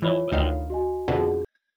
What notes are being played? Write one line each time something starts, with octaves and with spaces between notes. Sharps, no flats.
E3 F4 C#5 B5
D2 D#3 F5
F#4 D#5 G#5
F2 B2 D3 F4 G#4